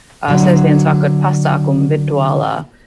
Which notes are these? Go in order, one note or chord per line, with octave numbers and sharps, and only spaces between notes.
D3 F#3